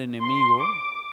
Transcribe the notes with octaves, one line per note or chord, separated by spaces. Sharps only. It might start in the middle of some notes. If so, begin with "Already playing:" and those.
C6
D6